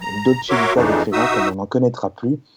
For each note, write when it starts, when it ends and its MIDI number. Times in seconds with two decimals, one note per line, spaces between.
0.01 0.41 82
0.50 0.73 66
0.50 0.73 70
0.50 0.73 73
0.50 0.73 76
0.50 0.73 84
0.50 0.73 86
0.76 1.03 41
0.76 1.03 49
0.76 1.03 52
0.76 1.03 57
0.76 1.03 62
0.76 1.03 63
1.13 1.49 63
1.13 1.49 66
1.13 1.49 76
1.13 1.49 87
1.13 1.49 88